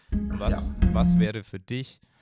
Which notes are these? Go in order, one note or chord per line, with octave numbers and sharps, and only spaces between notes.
G#3
G#3
F3